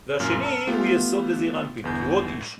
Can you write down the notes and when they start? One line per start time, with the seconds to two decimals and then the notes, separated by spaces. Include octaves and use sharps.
0.20 F#2 A#2 F4 F6
0.43 A5 A#5 E6
0.67 A3 B3 F4 G4
1.84 G1 E2 G6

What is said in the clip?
והשני הוא יסוד דזעיר אנפין, כי הוא עוד איש.